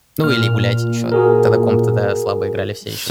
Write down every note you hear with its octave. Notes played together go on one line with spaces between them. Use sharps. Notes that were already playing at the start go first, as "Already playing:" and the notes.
A#2 F6
F#4 G#4 A#4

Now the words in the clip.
Ну, или гулять еще. Тогда комп тогда слабо играли все еще.